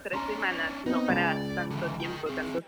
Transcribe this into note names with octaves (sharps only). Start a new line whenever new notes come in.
C#4 D4 A#5 C6
B3 C4 D#4
C#2 D5
D3 E3
A#4 G5
C4 G#4